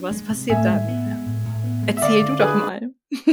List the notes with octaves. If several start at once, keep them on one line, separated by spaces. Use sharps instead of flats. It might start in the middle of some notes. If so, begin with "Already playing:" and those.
Already playing: D4
G#3
C3
A2 E5 G#5
A2
B3
G#3
A2
A2
B3
G#3
E5
D3 D5 F5
D3
D4 G#4 B4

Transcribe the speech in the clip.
Was passiert mhm. dann? Erzähl du doch mal.